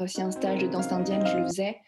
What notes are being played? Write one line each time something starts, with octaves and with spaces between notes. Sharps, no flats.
D#4 F#4
C4
A#4
C#3
F#3 F5
D#5
D#4
D#5
C4 F5